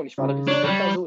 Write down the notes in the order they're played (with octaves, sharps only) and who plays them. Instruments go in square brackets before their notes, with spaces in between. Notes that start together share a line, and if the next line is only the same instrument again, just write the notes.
[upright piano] C#3
[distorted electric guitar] D4 [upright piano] C#5
[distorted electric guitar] G3